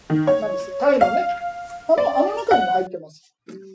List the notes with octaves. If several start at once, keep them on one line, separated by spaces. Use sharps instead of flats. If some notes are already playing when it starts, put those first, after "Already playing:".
D#3
C#5
F5
D5
F#5